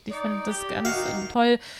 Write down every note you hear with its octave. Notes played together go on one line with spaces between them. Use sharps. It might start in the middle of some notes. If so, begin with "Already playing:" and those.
D#4 D5
G4
D#3 F#4 F5 C#7